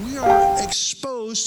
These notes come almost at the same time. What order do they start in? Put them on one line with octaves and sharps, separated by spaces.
F5 G4 G5